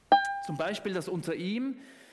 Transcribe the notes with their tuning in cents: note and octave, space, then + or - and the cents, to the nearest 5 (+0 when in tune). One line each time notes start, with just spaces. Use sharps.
G5 +30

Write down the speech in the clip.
Zum Beispiel, dass unter ihm